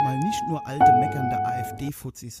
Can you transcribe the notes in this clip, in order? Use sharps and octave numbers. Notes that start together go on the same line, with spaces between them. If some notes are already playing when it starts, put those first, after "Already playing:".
Already playing: G#5
F#5